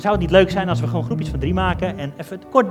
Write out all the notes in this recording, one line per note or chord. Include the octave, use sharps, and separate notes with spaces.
C2
F3
A#2
D#3
C2
E2
G#1
G3